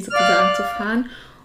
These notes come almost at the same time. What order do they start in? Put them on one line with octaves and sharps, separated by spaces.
F6 D5 F5 F#6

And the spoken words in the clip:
sozusagen zu fahren.